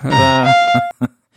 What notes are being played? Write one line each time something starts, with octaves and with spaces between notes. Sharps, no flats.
A#5
F5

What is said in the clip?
Det,